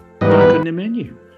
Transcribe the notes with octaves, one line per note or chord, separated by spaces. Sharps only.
G#2 E3 G3 B3 D#5
A#4
B4